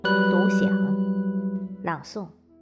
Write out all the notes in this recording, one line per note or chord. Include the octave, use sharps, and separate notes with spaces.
F#3 G3 B4 F#6